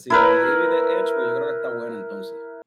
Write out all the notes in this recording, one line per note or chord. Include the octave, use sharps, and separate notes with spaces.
E4 A#4 B4